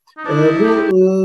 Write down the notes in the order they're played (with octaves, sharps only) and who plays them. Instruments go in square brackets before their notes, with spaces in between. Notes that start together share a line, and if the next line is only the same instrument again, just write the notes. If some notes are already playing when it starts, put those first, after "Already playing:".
[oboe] D#4
[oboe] D4 [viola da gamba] E4
[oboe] D#4
G4